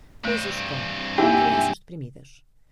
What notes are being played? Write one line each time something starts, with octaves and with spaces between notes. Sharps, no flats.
G2 A3 C4
A#3 D#4 E4 G4 G#5